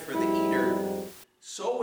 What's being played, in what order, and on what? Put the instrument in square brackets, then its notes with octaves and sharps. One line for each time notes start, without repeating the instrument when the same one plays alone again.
[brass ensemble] F2 G#2 G3 [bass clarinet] E4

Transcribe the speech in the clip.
for the eater, so